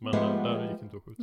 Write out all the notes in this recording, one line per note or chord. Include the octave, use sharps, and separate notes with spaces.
F3 G#3 A3 B3 G4